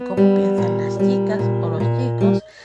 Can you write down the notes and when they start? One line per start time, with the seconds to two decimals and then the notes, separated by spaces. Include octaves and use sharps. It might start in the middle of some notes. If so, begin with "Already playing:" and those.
Already playing: B3
0.17 G3
0.58 A#2
0.99 G3
1.39 A#2
1.80 A#2
2.21 G3